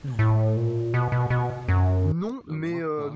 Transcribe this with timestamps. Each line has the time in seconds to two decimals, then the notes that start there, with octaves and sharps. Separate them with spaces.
0.19 A2
0.57 A#2
0.94 B2
1.12 B2
1.30 B2
1.68 F#2